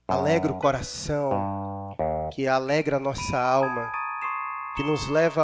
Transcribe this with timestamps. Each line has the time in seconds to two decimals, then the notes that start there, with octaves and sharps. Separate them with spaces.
0.09 F#2
0.63 B4
1.31 G2
1.99 D#2
2.68 D7
3.18 B5 D7 D#7
3.59 G#5 A5 B5 D#6 G#6
3.94 A#5 C#6 D#6 A6 D7 D#7
4.22 C6 C#6 D#6 C7 E7
4.75 A#5 C#7 E7 G7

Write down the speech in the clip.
alegra o coração, que alegra a nossa alma, que nos leva